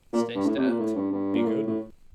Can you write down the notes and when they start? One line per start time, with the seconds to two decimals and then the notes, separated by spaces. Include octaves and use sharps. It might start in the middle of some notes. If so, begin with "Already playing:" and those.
0.13 A#2
0.35 G2
0.45 A2
0.57 C3
0.67 A#2
0.80 A2
0.95 G2
1.12 G2
1.34 A#2
1.45 A2
1.67 A2